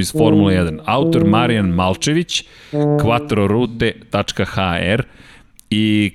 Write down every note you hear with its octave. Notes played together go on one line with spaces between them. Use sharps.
D#3
E3
D3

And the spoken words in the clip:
iz Formule 1. Autor Marijan Malčević, quattrorute.hr, i